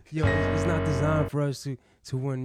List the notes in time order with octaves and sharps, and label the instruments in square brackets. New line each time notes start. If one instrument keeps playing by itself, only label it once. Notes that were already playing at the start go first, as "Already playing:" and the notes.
[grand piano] F#1 C#4 A#6